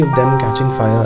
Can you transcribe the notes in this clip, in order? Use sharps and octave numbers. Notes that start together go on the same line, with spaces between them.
A#4
G4
C4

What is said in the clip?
of them catching fire